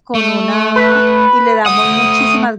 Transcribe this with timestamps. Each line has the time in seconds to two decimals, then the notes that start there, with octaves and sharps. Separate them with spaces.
0.15 A3
0.76 B4
1.66 A3 F#5 D#6